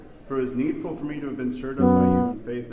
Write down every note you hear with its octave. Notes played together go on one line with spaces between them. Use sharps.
F#2 B3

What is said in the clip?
For it is needful for me to have been stirred up by you in faith,